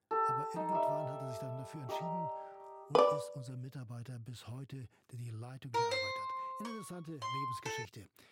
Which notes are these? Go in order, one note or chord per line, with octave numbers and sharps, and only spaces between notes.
G4 A4
D#4
G3 E5
G4 D#5 A#5
B4 D5
A#4
C5
C#6
C6
A4